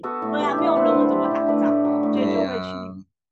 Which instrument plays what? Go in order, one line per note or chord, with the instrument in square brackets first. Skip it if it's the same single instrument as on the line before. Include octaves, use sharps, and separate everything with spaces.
[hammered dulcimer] B3 F#4 A4
A2
E3 G4 B4
E4 G4
D4
D5 F#5
C4 C5 E5
B4 D5
D3
A4 C5
A3 G4 B4
E4 G4
D3
E4
A3 B4 D5
A2
F#3
A2
A3